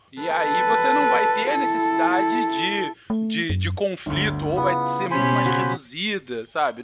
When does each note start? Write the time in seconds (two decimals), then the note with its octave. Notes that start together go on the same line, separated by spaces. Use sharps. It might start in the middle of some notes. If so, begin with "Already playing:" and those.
0.21 A4 B4
1.50 E4 A4
3.10 A3
3.50 F#2
4.06 G1 D2
4.56 C#3 B3 E4 F4
5.11 B2 C#4 G4 C5 G#5 B5
5.45 C#3 F#4